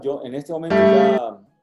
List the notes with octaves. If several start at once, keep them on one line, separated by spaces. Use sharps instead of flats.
G3 A3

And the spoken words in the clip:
Yo en este momento ya,